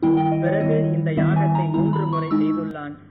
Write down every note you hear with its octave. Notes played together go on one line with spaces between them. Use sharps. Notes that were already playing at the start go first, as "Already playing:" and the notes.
D#3 G3 B3 E4 G5
G5
D#5
C#5
D#3 G3 B3 E4 D#5
D#3 G3 B3 E4 E5
G#5
A#5
D#3 G3 B3 E4 A#5
B5
C#6
G#3 D#4 E6